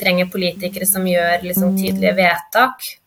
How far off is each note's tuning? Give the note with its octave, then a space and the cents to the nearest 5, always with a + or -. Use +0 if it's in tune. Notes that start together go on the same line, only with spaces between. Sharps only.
G3 +10
G3 -35